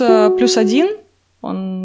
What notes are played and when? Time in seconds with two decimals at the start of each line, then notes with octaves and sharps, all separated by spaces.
0.08 F#4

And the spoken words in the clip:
э, «Плюс один», он